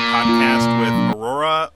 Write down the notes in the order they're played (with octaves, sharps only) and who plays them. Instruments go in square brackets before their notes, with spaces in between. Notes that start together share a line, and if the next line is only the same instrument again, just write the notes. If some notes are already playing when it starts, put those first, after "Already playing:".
Already playing: [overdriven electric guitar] A#2
[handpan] A#3 F4
B2
F#3 D4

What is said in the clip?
podcast with Aurora